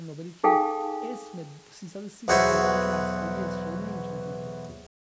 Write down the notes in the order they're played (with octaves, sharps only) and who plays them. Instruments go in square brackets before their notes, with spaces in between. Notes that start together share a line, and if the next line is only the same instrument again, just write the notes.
[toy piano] D#4 G#4 A4 F5 G5 G#5
[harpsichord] B1 E2 F#4 G#4 C5 E5